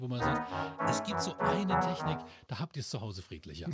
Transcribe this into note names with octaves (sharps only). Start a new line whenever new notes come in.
D#2 D#3 B3 D#4
F#2 D#3
G#2 E3 A3 C#4
F#2 E3
E2 C#3 E3 F#3 A3
E2 C#3 E3 F#3
E2 D#3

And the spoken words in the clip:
wo man sagt, es gibt so eine Technik, da habt ihr es zu Hause friedlicher.